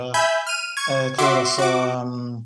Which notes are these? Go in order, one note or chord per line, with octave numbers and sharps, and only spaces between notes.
E5 G#5 B5 G6
F6 D#7
C#6 G#6
F#4 E5 C6 D6
F#4 D6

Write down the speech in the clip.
og jeg tror også um,